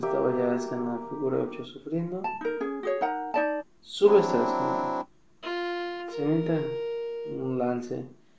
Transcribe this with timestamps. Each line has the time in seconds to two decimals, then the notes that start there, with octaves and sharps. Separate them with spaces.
0.03 A#3 G4 E5
2.24 A5
2.41 D#4 A#4
2.60 C#4 G#4
2.83 F#4 G#4 C#5
3.01 D#4 A#4 F#5 A#5
3.34 D#4 D5 A5
4.07 F#3 C4 D4 E4
5.43 F4
6.10 A#4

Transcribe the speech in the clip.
estaba ya en la figura 8 sufriendo. Sube hasta el esquinero. Se avienta un lance